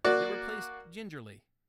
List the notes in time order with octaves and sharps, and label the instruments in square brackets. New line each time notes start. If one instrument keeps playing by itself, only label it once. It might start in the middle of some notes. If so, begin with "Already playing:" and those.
[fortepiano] A#3 F#4 D5